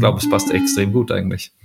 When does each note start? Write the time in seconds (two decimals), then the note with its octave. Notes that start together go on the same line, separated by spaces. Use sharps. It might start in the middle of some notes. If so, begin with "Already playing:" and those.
0.23 D4
0.47 C#4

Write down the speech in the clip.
glaube, es passt extrem gut eigentlich.